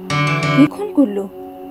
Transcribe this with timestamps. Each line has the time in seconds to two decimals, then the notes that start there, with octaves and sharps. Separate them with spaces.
0.10 D3
0.27 E3
0.43 D3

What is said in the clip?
কে খুন করল?